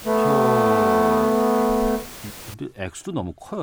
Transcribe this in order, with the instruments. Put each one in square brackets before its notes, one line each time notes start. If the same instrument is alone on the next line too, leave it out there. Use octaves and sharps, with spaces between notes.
[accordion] A3 B3